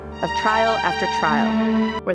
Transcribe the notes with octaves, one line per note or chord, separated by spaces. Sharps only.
A#5
G5
A#5
A3
B5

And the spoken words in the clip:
of trial after trial where